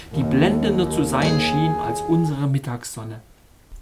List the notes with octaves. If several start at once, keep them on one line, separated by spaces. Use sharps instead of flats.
D#2
G#4 G#5